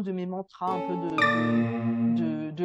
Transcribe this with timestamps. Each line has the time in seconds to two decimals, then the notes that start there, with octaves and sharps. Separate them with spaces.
0.67 C#4 A4
1.18 A#2 D5 D6 A6